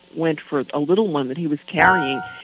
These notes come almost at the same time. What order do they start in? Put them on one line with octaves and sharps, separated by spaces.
F#5 A#5 F#6 F6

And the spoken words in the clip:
went for a little one that he was carrying,